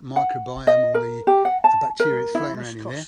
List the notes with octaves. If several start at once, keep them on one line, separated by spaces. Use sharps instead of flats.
F#5
D#5
A#4
G4
F#5
A5
A#4
E4